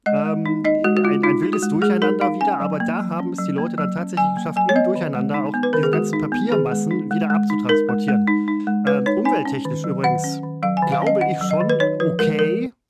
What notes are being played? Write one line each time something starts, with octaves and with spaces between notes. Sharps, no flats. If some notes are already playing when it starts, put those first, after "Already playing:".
G#3 D#5
G#3
D#4
D#4 D#5
G#3 F#4
F#4
G#3 F4
D#4 F4
D#4
F#4
G#3
G#3 G#4
D#4 A#4
D#4 F5
C#4 G#5
F#3
A#3
F#3
C#4
F#3
A#3
F#3
C#4
F#3 G#5
A#3
F#3 G#5
C#5
B3 D#5
D#3
G#3
D#4
B3
B4
D#3 A#4
G#4
G#3 F#4
D#4
B3
D#3 G#4
G#3
D#4
G#3
G#3
D#4
D#4 A#4
G#3
G#3
D#4
D#4
G#3
G#3 B4
D#4 C#5
D#4 G#5
C#4
D#3
F#3
D#3 F#5
C#4
D#3
F#3 F5
G#5
D#3
F5
C#4 D#5
D#3 F#5
F#3
D#5
D#3
B4
D#4 C#5
F3 B4
G#3 A#4
F3 A#4